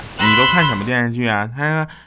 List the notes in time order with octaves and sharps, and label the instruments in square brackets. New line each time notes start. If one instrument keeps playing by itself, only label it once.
[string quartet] B5 C6 E6 F#6